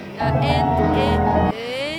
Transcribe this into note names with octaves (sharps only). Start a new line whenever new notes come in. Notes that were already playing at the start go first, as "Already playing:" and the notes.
E1 D#2 C#3 E5 G#5
F#5 A#5
E1 D#2 D#3 G#3 F#5 A#5
F#5 A#5
G#5
D#3 F#3 D#5 F#5